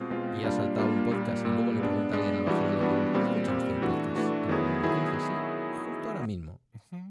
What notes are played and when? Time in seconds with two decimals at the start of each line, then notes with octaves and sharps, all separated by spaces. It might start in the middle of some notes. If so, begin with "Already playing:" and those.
Already playing: B2 G#3 C4 F4
0.10 B2 G#3 C4 F4
0.44 G3 A#3 D4 F4
0.78 G3 A#3 D4 F4
1.11 A#2 G3 A#3
1.45 A#2 G3 A#3
1.79 G#3 B3 D4
2.13 G#3 B3 D4
2.47 E3 G3 B3 D4 F#4
2.80 E3 G3 B3 D4 F#4
3.14 A#2 G3 C4
3.48 A#2 G3 C4
3.82 E3 A3 D4 F#4
4.15 E3 A3 D4 F#4
4.49 D#3 F#3 B3 E4 G#4
4.83 D#3 F#3 B3 E4 G#4